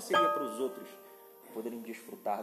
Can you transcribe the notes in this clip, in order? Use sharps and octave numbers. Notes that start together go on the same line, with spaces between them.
D5 A5 D#6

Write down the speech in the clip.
seria para os outros poderem desfrutar